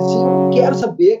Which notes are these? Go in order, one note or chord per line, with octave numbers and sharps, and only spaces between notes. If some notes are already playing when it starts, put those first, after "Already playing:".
Already playing: C#3 F#3